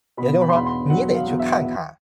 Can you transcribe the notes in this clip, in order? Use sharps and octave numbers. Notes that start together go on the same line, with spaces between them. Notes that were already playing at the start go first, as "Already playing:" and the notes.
B2 B5
B5
C6
E2 B5
C6
F#3 F#5
F5
E2
E5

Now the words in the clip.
也就是说，你得去看看。